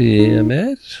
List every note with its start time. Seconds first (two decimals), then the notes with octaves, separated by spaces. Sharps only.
0.20 D#4